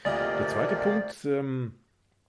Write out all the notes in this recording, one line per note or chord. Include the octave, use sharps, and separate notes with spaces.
D2 C3 F3 A#3 D5 D#5 F6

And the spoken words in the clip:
Der zweite Punkt, ähm,